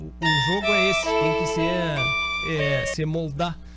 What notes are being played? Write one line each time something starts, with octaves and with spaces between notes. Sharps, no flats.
A#5 A6
E5 D6
E4 A4
E4
D6
C#5 D#5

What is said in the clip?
o, o jogo é esse, tem que ser, é, se moldar.